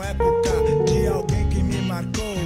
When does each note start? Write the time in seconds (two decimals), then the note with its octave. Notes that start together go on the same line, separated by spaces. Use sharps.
0.20 F2 A#4
0.50 A4
0.66 D3 F#3 A#3
0.80 F#4
1.11 E2 G#4
1.56 B2 F#3 B3